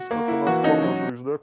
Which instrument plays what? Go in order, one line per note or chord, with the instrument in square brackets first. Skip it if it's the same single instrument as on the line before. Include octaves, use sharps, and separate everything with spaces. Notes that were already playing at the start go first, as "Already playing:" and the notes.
Already playing: [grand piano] F#4
[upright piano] A#3
E4
[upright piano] E3 [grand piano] F#4
[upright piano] C#4 [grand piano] D#4
[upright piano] F#3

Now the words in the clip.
su kokia nors porno žvaigždė,